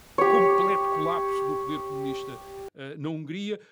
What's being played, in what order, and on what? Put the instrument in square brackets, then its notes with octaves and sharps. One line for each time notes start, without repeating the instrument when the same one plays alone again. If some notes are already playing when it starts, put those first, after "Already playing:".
[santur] G4 C#5